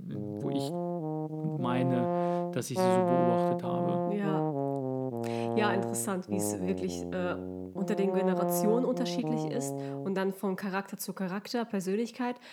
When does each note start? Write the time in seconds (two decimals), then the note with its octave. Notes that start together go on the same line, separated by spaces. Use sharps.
0.11 G#2
0.41 C#3
0.71 F3
1.00 D#3
1.29 D#3
1.59 F3
2.76 F#3
3.05 F3
3.64 F3
4.23 D#3
4.52 C#3
4.81 C3
5.11 A#2
6.28 G#2
6.57 F#2
6.87 F2
7.17 F#2
7.75 F3
8.05 F#3
8.34 F3
8.92 F3
9.22 D#3
9.52 C#3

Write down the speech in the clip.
wo ich meine, dass ich sie so beobachtet habe. Ja. Ja, interessant, wie es wirklich äh, unter den Generationen unterschiedlich ist und dann von Charakter zu Charakter, Persönlichkeit